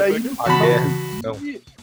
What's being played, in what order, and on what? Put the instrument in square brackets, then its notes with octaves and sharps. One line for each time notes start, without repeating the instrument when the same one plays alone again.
[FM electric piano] C#3 E3 [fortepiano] F#4 A5 B5